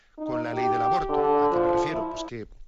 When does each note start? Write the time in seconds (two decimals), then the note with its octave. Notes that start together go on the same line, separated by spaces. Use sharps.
0.18 D#4
0.53 G4
1.09 D3
1.51 F3
1.89 E4